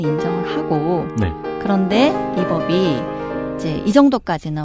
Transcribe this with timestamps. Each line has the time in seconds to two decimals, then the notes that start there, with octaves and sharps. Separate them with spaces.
0.04 D#3 A#3 A#4
0.18 G4
0.27 G#4
0.50 D#3 A#3 G#4
0.73 G4
0.97 D#3 A#3 G4
1.20 G#4
1.43 D#3 A#3 G4
1.67 F4
1.90 C3 D#3 G#3 C4 G4
2.14 G#4
2.37 C3 D#3 G#3 C4 D5
2.48 D#5
2.60 D5
2.72 C5
2.84 C3 D#3 G#3 C4 C5
2.95 C5
3.08 G#4
3.20 A#4
3.30 C3 D#3 G#3 C4 D5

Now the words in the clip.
인정을 하고 네. 그런데 이 법이 이제 이 정도까지는